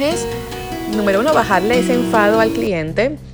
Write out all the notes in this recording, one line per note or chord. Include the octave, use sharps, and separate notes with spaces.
A#3 F#4
B2
B2 F#4
E4
A#3 E4
B2
E4
B2 F#4
E4
F#3 E4
A#2
A#2
C#4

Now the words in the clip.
es, número uno, bajarle ese enfado al cliente,